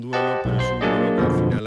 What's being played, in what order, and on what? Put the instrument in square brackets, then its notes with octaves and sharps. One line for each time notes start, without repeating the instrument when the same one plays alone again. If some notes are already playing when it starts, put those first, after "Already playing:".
[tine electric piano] G4 C5 D#5 F#5 A5
B1
C5 C6
F#3 A#3 D4 G#4 D5 D#5
F2 B2 D3 F3